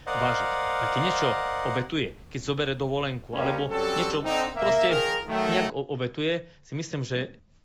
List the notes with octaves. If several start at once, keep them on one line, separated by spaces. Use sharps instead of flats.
A#4 C5 D5 D#5 F5 F#5
D#2 C3 G3 A#3 C#4
F#3 G3 C4 C#4 A4
D3 C4 D#4
A#3 E5
D#3 F3 G#4 A#4
D#3 F#3 A3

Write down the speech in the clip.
vážiť. Ale keď niečo obetuje, keď zobere dovolenku, alebo niečo proste nejak obetuje, si myslím, že